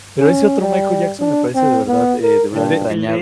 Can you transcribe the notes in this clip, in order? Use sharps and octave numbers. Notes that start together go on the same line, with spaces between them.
C#4
G3
D4
C4
B3
A#4
G2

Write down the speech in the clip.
Pero ese otro Michael Jackson me parece de verdad, eh, de verdad de- entrañable.